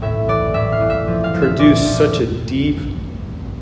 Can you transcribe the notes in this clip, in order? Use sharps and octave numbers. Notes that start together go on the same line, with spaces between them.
A2 E5
E3 D5
A2 E5
F5
E3
E5
F3
F5
F3
E5
A#2 D5
F3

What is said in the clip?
produced such a deep